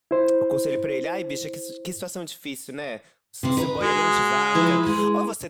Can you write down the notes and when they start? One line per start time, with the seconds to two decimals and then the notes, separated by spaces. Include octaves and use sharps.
0.11 E4 C5
3.43 C3 C4
3.57 D#4 B4
3.81 G#3 F#4
4.55 F3 E4 B4
4.87 G#3